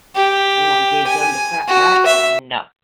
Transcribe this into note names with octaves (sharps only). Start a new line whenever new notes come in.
G4
G#5
F#4
E5